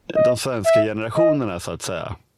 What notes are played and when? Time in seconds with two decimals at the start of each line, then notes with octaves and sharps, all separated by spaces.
0.16 D#5
0.66 E5
1.16 D#5